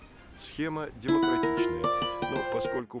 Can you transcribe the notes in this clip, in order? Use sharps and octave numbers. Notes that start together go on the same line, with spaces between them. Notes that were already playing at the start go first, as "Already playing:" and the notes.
E4
F#5
A#4
F4
D5
B5
G5
C5
A#4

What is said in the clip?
Схема демократичная, но поскольку